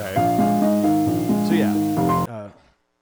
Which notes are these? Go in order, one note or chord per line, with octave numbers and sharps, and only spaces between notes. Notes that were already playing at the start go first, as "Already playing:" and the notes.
A#1 F5
G#3 F5
G#2 D#5
D#3 F5
A#1
G#3
G#2
D#3
F1 F5
C6